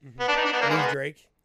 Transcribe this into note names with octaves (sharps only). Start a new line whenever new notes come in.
B3
D4
D#4
D4
B3
A#3
G#3
B3